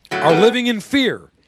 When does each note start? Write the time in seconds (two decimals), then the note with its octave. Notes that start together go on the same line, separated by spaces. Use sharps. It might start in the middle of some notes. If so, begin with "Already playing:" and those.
0.11 A2 F#3 A3
0.29 G3 B3
0.37 F#3